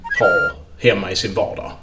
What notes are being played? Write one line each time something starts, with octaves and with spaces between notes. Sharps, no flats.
A#5
G#6
B6
F6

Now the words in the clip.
ha hemma i sin vardag.